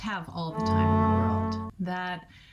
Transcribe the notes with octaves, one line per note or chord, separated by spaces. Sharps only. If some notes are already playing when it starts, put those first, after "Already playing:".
F#2 A3